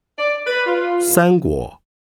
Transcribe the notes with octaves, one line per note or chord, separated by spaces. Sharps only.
D5
B4
F4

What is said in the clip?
三果